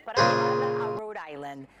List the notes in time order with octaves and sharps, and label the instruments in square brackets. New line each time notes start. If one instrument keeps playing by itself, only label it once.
[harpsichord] A#2 C#3 D4 G#4 C5